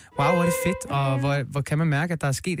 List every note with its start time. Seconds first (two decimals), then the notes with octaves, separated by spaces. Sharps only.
0.15 B4 C5
0.87 C#4